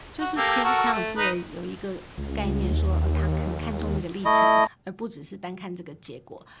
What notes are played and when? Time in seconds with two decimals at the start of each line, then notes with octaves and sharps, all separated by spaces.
0.21 F#4
0.37 A#3 G4 A4
0.64 F#4 A4 A#4
0.93 A3
1.17 D#4 B4
2.18 C#2
2.71 D#2
4.25 A3 E4 D#5